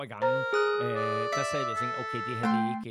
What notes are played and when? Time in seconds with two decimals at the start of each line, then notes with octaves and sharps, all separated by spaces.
0.22 A#4 C5 A#5
0.53 G#4 D#6 F#6
0.96 D5
1.32 E5 B6
1.76 A4
2.43 A3 G5 C6